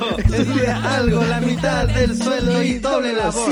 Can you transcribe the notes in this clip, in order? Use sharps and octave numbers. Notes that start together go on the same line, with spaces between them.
A2
E3
G#1
G3 A#3
F3 C4